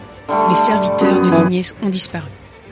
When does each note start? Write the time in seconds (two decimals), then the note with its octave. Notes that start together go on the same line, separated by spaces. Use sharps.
0.28 D3 G3 A3
1.01 F#2 B3 G#4
1.32 E3 G#5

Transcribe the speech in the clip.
mes serviteurs de lignée ont disparu.